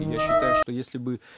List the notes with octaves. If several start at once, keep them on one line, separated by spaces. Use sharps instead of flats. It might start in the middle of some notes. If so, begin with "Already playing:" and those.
Already playing: D#3
D#5
E5
D#5